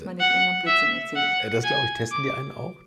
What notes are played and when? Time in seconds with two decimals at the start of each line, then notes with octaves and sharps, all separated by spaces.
0.20 F#5
0.67 E5
1.16 F#5
1.64 G#5
2.12 D6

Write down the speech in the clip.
ja, man nicht irgendeinen Blödsinn erzählt. Äh, das glaube ich, testen die einen auch,